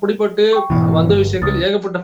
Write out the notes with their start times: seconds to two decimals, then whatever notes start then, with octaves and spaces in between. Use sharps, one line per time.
0.53 G5 C#6
0.70 G#1 B2 E3
1.09 G1 G#4
1.42 C#2 D6 D#6 A6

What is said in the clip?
பிடிபட்டு வந்த விஷயங்கள் ஏகப்பட்ட